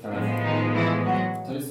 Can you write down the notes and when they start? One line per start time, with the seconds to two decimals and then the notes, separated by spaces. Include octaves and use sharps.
0.12 A2 F3 G#3 B3 D4
0.44 D#3 D#4
0.75 E3 E4
1.06 F#3 F#4